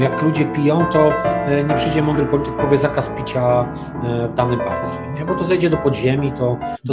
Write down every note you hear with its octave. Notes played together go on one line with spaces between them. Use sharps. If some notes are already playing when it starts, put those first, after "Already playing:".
Already playing: A2 F3 B3 E4 C5 E5
C5
A2 F3 B3 E4
B1 A2 F3 C5
C5 E5
C5 E5
B1 A2 F3 D5 F5
C2 B2 A3 E4 D5 F5
C2 B2 A3 E4
A1 A2 G#3 B4 D5
A1 A2 G#3
D2 C3 E3 G#3 B3
D2 C3 E3 G#3 B3
E1 E2 B2 A3 C4 B4
C5
B4 D5
C5 E5
E1 E2 B2 A3 C4 C5
E1 D2 C3 G#3 C4 C5
E1 D2 C3 G#3 C4 C5 E5
D2 D3 G#3 B3 D4
B3 F5